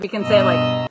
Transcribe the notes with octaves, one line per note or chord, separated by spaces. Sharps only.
G2 B2 D#5 A#5 E6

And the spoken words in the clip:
We can say like,